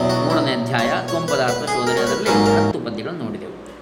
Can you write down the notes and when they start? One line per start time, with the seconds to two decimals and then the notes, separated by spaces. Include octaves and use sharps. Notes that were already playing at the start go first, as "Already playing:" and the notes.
Already playing: E2 B2 F#3
0.10 F#4
0.30 E4
0.79 C#5
1.08 C#5
1.28 B4
1.48 B4
1.67 G#4
1.87 A#4
1.97 C#5
2.07 B4
2.26 G#2 F#3 A#3 C#4 B4
2.46 A#4